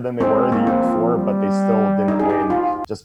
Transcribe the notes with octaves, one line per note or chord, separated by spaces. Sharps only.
G#3 C4
A#3
C4
F3
G3
D#4
G#4
G4
F4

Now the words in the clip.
than they were the year before, but they still didn't win just